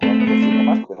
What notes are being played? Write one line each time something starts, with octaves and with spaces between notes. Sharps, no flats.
A3 C4
B3
A3 C4
D4
A3 C4